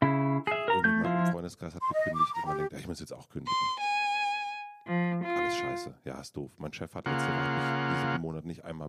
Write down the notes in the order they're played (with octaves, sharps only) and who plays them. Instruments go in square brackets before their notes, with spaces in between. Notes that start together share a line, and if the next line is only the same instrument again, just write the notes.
[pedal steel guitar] C#3 E4
G#4 E5
A#4 A#5
A3 G6
F3 E4 F4
[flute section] C6
D#5
D6
A#5
G4
[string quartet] C6
G#5
F3
F4
[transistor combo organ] C#3 A#3 F4 F#5